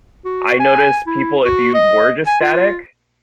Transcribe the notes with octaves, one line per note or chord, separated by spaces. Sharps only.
F#4
G#5
E4
F#4
D#5
G#5
F4